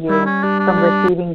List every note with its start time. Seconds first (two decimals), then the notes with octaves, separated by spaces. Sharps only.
0.09 G3 E4
0.26 C#4
0.43 G3 D4
0.60 D4
0.77 G3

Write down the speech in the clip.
you from receiving